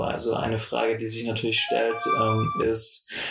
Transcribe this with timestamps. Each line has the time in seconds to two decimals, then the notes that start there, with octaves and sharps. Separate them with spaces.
1.57 G#5
1.68 F5
1.79 G6
1.90 D6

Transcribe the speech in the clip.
also eine Frage, die sich natürlich stellt, ähm, ist,